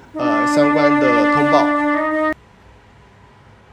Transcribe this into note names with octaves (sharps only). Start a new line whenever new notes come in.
D#4
D4
D#4
D#4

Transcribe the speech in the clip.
呃相关的通报。